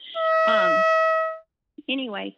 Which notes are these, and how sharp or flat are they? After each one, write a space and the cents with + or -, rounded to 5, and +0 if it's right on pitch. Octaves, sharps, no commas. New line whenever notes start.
E5 -40